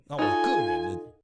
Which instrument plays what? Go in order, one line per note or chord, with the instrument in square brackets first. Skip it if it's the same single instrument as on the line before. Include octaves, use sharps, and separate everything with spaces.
[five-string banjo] D#4 F#4 A4 [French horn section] F4 [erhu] G#5